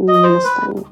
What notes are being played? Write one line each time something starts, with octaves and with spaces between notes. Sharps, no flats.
D#5
C5
B4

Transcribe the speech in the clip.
не настанет.